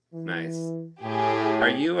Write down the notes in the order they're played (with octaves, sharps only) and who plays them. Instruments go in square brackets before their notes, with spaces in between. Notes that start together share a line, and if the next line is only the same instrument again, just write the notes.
[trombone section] E3
[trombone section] A2 [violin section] G4 G#4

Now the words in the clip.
Nice. Are you